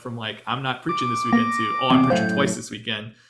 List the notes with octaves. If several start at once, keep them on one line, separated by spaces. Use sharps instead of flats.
D6
A#3 B3 A#6
E2 C3 C4
F#2 A2 A3 C5 F5 G6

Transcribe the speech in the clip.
from like i'm not preaching this weekend to oh i'm preaching twice this weekend.